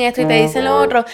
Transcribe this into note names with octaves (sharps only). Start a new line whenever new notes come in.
D#3
F#2 A4